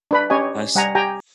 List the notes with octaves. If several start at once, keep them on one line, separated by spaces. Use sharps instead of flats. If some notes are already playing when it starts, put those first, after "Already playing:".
D4 B4 B5
C#4 G4 C#5 D#5 G#5
G3 F#5 G#5 A#5
G4 G5 G#5 A#5